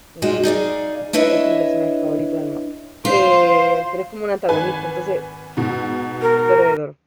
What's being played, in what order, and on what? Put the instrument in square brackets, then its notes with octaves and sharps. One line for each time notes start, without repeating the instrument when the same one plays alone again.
[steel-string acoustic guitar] A#2 G#3 D#4 F4 F#4
D#4 G#4 D5 F5
D4 E4 B4 C#5 D#5 E5
[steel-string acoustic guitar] F4 [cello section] C5
[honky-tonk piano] G#1 B4 G#5
G#2 B2
[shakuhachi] A#4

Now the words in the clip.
me encanta. Es mi personaje favorito del manga. Eh, pero es como un antagonista, entonces... Doro de